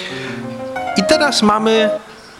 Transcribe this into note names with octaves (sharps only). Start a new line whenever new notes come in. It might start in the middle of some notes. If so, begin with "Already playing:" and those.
Already playing: F#3
C3
A#2
C4
C4
D#3 F#5
F5
C#4
D#5
A#3 F4 F5
D#3
D#3
D#3
C4 D#4 D#5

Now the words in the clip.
I teraz mamy